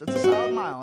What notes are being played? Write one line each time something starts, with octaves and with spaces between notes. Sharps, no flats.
C4
C5
F#4
D#5